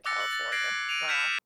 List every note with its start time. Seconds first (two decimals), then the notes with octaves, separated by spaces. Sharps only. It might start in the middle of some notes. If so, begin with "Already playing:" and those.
0.06 D6 E6 F#6 A6 A#6 C#7
0.20 F#7
0.33 A6
0.52 F#6 G#6 A#6 C7 D7 F#7
0.89 D7 D#7 F7
1.08 F6 G6 B6 C#7 E7